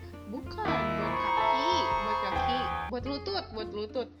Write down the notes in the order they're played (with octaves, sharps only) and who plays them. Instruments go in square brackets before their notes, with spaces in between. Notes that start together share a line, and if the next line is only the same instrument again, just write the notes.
[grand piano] D#2 E4
[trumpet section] G#4 C5 C#6 [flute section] A#5 B5
[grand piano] A4 E5
E2 G5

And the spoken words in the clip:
bukan buat kaki buat kaki buat lutut buat lutut.